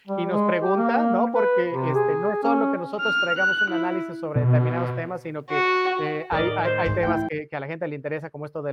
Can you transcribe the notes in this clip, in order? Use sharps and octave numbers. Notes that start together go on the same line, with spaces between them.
G3
G#3
G4
A#3
B4
C3
G#4
C#4
F6
F#6
E4
B2
F#4
A2 D#3 A#4 D5 D#5
C5
G#2 E3
A3 E4 G5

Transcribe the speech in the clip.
y nos pregunta, ¿no? Porque este, no es solo que nosotros traigamos un análisis sobre determinados temas, sino que eh, hay, hay, hay, temas que, que, a la gente le interesa, como esto de